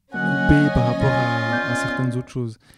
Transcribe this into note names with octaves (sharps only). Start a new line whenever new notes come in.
D3 F#3 A#3 C#4 D#5 F#5 G#5
F4
B3 D5 G6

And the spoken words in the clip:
coupé par rapport à, à certaines autres choses.